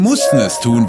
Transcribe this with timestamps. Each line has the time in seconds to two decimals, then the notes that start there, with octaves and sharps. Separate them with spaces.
0.18 C5 C#5 D#5 F5
0.49 A#5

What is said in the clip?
mussten es tun,